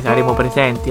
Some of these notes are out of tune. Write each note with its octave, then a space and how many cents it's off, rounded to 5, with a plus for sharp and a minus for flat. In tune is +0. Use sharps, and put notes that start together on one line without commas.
A3 +45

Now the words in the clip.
saremo presenti